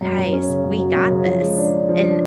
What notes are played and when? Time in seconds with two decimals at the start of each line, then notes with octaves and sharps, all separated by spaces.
0.01 F#2
0.18 F#2
0.32 C#4
0.48 C#3
0.64 F#2
0.79 F#3
0.95 F#2
1.10 C#3
1.26 F3
1.42 G#3
1.57 D4
1.73 D4
1.89 F3
2.04 D4